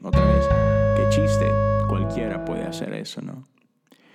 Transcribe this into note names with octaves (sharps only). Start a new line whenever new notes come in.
C#2 F3 C#5
G#1
E3